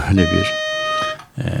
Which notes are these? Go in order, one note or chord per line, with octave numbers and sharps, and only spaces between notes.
D#5 D#6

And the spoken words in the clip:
Böyle bir e,